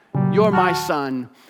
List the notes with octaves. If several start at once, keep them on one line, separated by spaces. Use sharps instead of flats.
A#2 C#3 F#3 G3
D#2 F#4 A5 F6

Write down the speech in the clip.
You're my son.